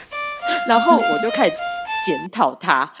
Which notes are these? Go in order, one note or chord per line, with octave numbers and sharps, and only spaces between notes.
D5
F5
F5
F5
D#5
F5
A5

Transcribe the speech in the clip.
然后我就开始检讨他。